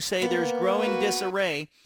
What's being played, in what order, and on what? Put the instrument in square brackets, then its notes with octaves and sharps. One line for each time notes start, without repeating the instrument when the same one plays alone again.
[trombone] A#3 [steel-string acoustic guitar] B3
[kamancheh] F#4 B4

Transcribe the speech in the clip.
say there's growing disarray